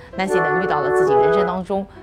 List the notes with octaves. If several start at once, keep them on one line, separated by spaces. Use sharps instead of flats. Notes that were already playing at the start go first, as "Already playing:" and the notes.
D4 F#4 A4
D4 F#4 A4
E4 G#4 B4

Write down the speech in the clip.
南希呢遇到了自己人生当中